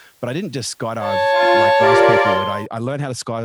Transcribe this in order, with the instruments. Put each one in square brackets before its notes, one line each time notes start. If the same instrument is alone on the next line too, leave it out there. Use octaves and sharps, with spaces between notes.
[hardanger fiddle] C#5 A5
[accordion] F4
[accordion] F4 A#4 D5 [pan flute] G4
[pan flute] C6